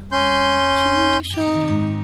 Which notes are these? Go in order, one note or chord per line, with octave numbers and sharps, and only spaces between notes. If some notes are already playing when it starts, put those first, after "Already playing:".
C#4 C6 G6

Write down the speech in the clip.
去说